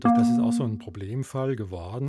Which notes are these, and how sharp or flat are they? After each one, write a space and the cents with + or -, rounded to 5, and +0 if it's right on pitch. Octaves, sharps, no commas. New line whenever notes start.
A#3 +25